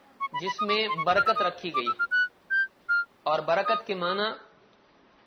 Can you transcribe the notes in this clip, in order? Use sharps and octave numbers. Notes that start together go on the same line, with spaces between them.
C#6
B5
B5
D#6
D6
C6
C#6
D#6
F6
E6
D#6
D6
E6
F6
F#6
G6
F6
D#6
D#6